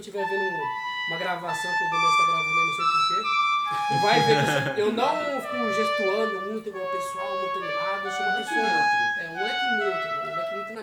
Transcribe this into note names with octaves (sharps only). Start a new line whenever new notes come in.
A5
B5
A5
D6
D6
E6
D6
G#5
E5
D5
C#5
C#5
D5
F#5
G#5
F#5
E5
E5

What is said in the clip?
estiver vendo um- uma gravação que o Demetrio está gravando aí, não sei porquê. Vai ver que eu não fico gestuando muito igual o pessoal, muito animado. Eu sou uma Moleque pessoa. neutro. É, um moleque neutro, mano. Um moleque muito na